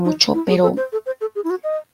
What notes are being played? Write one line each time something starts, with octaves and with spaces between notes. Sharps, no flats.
D#4
E4
G#4
A4
C5
A4
C5
A4
G#4
E4
F#4
D#5